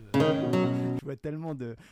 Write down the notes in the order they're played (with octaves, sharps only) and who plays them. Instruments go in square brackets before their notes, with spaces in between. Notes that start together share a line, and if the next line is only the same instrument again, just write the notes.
[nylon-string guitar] C#3
[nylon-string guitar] D#3 [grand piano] C#4
[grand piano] B2
[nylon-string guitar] F#3
[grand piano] B2